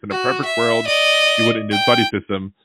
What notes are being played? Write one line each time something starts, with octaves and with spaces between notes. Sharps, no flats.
F#4
E5
D5 D#5
G5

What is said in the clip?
In a perfect world, you wouldn't need a buddy system.